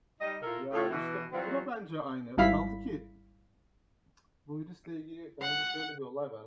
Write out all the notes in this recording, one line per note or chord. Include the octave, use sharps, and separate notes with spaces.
G3 D#4 D#5
E4 F4 A4 A#4
A2 F4
B2 E3
E3 F#3 G3 C4 F4 F#4
G#1 G3 E4 F5 B5 B6
F#5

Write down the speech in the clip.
Ya işte bu da bence aynı. Kaldı ki bu virüsle ilgili bence şöyle bir olay var.